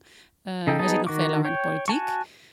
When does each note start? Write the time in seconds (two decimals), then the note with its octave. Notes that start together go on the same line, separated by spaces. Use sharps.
0.67 C#3 D#4 A4 G5
0.79 B3 D#4 G#4 D#5 A5
1.07 D#3 F#4 C#6 D6
1.45 C#5 G5
1.88 F#4 G#5 A5 C#6